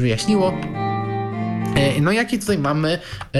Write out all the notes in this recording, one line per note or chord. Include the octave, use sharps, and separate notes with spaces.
D#2 D3 F3 A3 G4
F4
A2 G3 G4
G4
A2 F3 A3 F4
G4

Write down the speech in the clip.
wyjaśniło. E, No jakie tutaj mamy